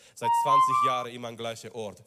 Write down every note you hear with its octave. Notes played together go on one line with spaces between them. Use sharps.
A#5
C6
D6